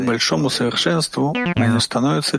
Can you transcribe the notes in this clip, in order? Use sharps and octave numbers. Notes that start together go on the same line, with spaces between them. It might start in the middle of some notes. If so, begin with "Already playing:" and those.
B3
F3
A2